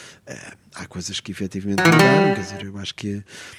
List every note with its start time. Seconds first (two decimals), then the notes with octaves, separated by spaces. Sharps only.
1.78 F#3
1.85 E3
1.92 D#3
1.99 G3